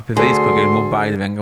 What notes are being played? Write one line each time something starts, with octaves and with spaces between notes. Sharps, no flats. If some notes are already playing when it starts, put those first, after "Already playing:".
D2 F#4 G#4 A4 C6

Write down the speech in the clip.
preferisco che il mobile venga